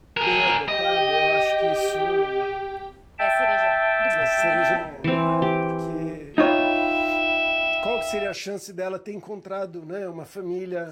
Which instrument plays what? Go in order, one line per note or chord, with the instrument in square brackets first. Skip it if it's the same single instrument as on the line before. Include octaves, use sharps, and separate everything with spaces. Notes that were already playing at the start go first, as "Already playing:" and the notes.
[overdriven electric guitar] G#4 A#4
[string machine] G4 G5 [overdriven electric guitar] D#5
[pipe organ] E5 G5 A5
[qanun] E3 C4
G4
[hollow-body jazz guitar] D#4 F4 C#5 [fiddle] E5 [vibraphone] F5 G5 B5